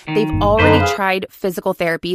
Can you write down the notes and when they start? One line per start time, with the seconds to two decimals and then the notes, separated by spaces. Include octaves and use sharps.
0.08 D#3
0.33 G1 G2 A#2
0.59 F#2 D3 D#4 B4 C5
0.81 G#4 F5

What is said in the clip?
They've already tried physical therapy.